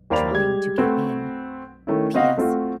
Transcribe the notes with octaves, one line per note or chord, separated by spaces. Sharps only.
D#2 A#3 C5 D5 B5 F7
G3 G#3 G4 G#6
A3 C4 F#4 B4
D#3 A3 C#4 E4
B3 C4 F#4 D#5 F5
A3 C4 F4 F#4